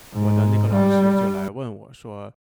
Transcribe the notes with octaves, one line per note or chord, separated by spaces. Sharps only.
G#2
G3